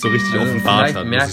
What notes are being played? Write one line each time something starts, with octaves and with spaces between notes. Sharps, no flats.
G3 D6 A#6